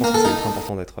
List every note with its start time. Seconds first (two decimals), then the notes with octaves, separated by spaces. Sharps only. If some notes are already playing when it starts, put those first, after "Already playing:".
0.04 A#3
0.14 A4
0.25 D#4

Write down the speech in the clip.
pense que c'est ultra important d'être.